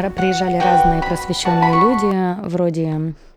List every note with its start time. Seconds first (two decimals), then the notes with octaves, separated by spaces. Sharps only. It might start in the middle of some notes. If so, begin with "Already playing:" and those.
Already playing: F#4
0.18 F#5
0.60 F#4 B4 D5 G5
1.02 B5
1.45 F#4 B4 D5 A5
1.62 B5
1.73 C#6